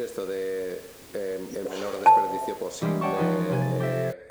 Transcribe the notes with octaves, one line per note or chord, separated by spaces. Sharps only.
A5
E3 G3 G#3 A#3 A#4
C#5 D5 F#5 G5 A5 C#6
F3 D#4 F4 G#4 B4
C3 A#3 G#5 G#6
A6
G4 E5